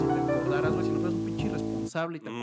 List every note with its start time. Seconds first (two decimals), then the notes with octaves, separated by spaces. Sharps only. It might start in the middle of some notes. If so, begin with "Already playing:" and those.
Already playing: D2 C3 E3
0.09 F#5
0.28 D5
0.47 F#4
0.65 A1 A2 E3
1.39 A1 A2 E3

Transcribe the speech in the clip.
Si te acordaras, güey, si no fueras un pinche irresponsable y te Mm.